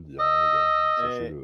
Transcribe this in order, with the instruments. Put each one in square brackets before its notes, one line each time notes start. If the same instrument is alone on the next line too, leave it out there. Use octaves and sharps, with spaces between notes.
[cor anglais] D#5 [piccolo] E6